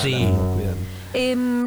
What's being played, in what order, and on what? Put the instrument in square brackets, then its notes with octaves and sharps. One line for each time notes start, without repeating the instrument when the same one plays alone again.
[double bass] F#2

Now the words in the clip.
Sí. la fuimos cuidando. Em,